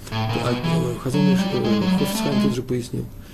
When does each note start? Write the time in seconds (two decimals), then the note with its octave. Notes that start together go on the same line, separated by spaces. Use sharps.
0.12 A2
0.29 A#2
0.45 B2
0.63 E3
1.14 F#3
1.39 G3
1.64 G#3
1.81 F#3
1.98 G3
2.15 A3
2.32 G#3